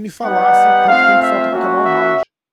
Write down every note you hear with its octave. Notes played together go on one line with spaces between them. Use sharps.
G3 B3 D#4 G4 F#5
A3 C4 F4 F5
E5
A#3 C#4 F#4
E5